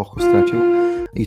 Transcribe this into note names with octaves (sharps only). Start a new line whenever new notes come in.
F4
F4